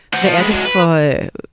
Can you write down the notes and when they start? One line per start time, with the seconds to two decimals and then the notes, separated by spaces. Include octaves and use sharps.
0.14 F#4 C5
0.27 F3
0.38 G#3 B3
0.51 F#3 G#3
0.65 B4